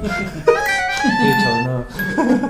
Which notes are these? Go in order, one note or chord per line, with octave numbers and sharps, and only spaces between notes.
F5
D#5
G#5
G5
F#5
G5
G#5
A5